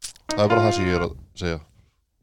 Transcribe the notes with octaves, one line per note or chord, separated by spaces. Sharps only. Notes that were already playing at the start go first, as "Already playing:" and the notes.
D#4
F4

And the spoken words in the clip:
Það er bara það sem ég er að segja.